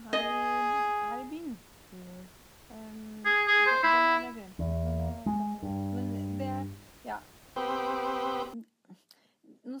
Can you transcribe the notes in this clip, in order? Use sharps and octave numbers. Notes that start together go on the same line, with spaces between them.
G#4 D#5
G#4
G#4
C5
E4
E2
G#3
G2
B3 C4 G4